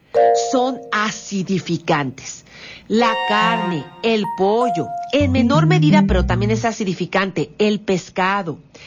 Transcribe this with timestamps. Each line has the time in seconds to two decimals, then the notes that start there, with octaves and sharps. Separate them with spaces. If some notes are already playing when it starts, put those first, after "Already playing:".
0.15 A#4 C5 D5 F5
3.01 C5 F#5 A#5
3.40 F3
4.24 A#5
4.61 F5
5.20 F#2
5.37 A#3
5.54 D#3
5.90 G3
6.09 B1
6.30 A#2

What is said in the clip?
son acidificantes. La carne, el pollo, en menor medida, pero también es acidificante, el pescado,